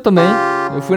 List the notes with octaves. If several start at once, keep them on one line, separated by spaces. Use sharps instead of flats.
C#3 F4 G4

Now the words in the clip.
também. Eu fui